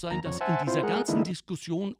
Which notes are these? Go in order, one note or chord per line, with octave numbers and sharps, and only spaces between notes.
D#2 A#5
F2 C#5
C5 E5 F#5 G#5 A5
C4 E4 F4 C5
G#3 G#4 A#4 F#5
D3 E3 G#3 A#3 D#4 E4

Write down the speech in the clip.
sein, dass in dieser ganzen Diskussion